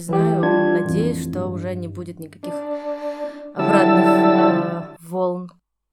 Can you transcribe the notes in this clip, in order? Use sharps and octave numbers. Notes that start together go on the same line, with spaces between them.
E3 G4
G3 D4 F4 G#6
A1 F2
G2
D4
D3 F#3 G3 E4 A5 E6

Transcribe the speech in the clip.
знаю, надеюсь, что уже не будет никаких обратных э, волн.